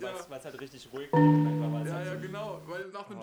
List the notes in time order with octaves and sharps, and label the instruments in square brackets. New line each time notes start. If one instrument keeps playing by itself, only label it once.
[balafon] D#3 D4